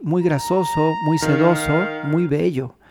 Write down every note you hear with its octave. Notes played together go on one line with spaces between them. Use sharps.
A#5
D#3 F5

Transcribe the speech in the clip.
muy grasoso, muy sedoso, muy bello,